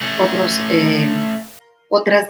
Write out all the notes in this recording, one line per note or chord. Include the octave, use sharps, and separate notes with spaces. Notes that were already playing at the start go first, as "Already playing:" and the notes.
A3 C#4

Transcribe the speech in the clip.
otros, eh, otras